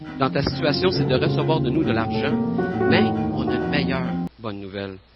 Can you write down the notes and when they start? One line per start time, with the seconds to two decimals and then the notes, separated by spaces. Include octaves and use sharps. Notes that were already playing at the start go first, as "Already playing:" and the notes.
Already playing: D#3
0.08 C4
0.23 F2
0.37 C#3
0.52 C4
0.59 F4
0.66 F#2
0.81 C3 F#4
0.92 A4
0.96 C#2
1.04 A4
1.11 C#2 F#4
1.25 C#3 F4
1.41 C4
1.55 D#2
1.70 F#3
1.84 A2
1.99 A2
2.14 C3 A4
2.29 A#3
2.44 F2
2.58 F#3 F#4
2.73 A2
2.81 F#4
2.88 A2
3.02 D#3
3.17 D#2
3.32 D#2
3.47 D#3 F#4
3.62 F2
3.76 F2
3.91 F3
4.05 C4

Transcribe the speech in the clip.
dans ta situation, c'est de recevoir de nous de l'argent, mais on a une meilleure bonne nouvelle